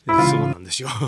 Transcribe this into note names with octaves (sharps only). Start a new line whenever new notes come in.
E4
C#3 E3 G#3 C#4 F4